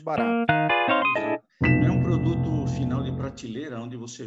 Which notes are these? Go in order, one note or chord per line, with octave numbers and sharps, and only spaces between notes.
A#3
D#3 D#4 F5 F#6
F4 G#4 B4 D5
C4 D#4 C#5 F5 C6
C6 D#6
D4 E4 G#4 A4 D#5
F1 B1 B6 E7